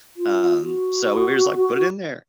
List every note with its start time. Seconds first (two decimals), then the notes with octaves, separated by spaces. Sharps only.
0.17 F4
0.60 F#4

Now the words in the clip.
Um, so we were just like, put it in there.